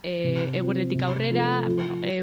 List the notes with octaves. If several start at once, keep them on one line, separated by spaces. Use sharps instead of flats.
C3
F3 C4
C3
F3 A3 F4
F3